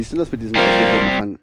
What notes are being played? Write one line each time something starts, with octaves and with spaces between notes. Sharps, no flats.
F3 G3 A#3 C4